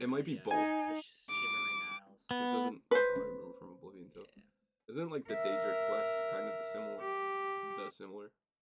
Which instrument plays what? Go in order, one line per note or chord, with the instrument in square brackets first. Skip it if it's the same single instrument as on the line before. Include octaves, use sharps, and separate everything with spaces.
[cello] D#4 [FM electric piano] G#5
[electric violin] D6
[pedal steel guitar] B3
[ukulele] B4 C5
[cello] A#4 E5
G4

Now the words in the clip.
It might be uh, both. The sh- Shivering Isles. Because doesn't that's all I remember from Oblivion too. Yeah. Isn't like the Daedric quests kind of the similar, the similar,